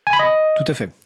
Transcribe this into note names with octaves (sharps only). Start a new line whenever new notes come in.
G#5
B5
D#5